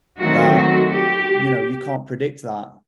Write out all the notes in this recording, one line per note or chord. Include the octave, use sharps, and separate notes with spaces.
D#3 F#3 A3 C4 F#4
F#4
G4